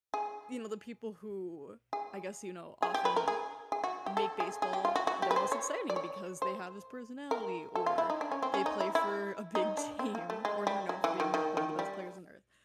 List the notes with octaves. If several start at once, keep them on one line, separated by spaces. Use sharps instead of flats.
G#4
G#4
G#4
G4
B4
A#4
G#4
G#4
F#4
G4
A4
G#4
G#4
G4
F4
F#4
F#4
G4
B4
C5
C#5
D5
C#5
C5
A#4
A4
F4
E4
D#4
D4
C#4
C4
C#4
D#4
E4
E4
D#4
D4
C4
A#3
A3
G#3
G3
F#3
E3
D#3
D#3
D#3
G3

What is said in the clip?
you know the people who I guess you know often make baseball the most exciting because they have this personality or they play for a big team or they're known for being like one of the best players on earth.